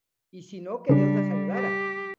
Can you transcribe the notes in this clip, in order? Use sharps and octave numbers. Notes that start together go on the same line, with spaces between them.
C#3 G3 D4
G4